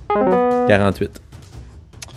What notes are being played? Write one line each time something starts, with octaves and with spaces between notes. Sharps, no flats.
G#4
G#3
C4
F#3
B3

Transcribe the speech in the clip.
48.